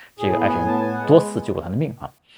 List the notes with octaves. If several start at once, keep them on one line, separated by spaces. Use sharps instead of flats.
A2 G#4
B3
A2 G#5
B3 A5
B3 G#5
F#5
G#3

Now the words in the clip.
这个爱神多次救过他的命啊。